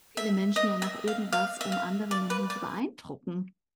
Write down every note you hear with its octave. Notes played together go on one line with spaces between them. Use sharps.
E5
D#5
E5
F5
F5
E5
F5
D5
B4
D5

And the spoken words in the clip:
viele Menschen ja nach irgendwas, um andere Menschen zu beeindrucken.